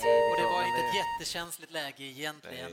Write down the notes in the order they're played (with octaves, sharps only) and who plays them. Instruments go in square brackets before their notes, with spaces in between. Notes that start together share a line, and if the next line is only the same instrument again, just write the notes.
[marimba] G#4 A#4 D5 [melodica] A#5